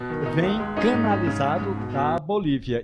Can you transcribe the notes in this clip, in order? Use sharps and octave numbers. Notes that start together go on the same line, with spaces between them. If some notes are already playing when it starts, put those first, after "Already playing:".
Already playing: B2
D#3
D#4
C#2
G#3
C#4 D#4 D#5
G#2
C#4
C#3
G#2
G#2
B2
B2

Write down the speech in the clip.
vem canalizado da Bolívia.